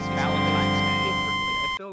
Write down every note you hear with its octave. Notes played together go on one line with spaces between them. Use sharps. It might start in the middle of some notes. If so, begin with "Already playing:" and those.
Already playing: G2 D3 F3 C4 C6